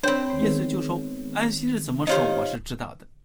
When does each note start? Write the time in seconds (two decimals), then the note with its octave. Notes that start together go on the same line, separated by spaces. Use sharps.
0.03 C4 D4 C5 C#5 G5 B5 G6
0.30 D#2 C6
0.42 D#3 G#3 B3
2.07 D#4 F4 G4 C5 C#5 D#5